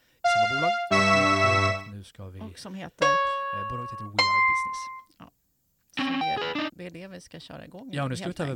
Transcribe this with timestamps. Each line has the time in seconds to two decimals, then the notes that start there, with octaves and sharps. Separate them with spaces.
0.24 F5
0.90 G2 E5 C#6 E6 B6 E7
3.02 C#5
4.19 C6
5.99 C4 C#4
6.21 G5
6.37 G#4 B4
6.55 D4 D#4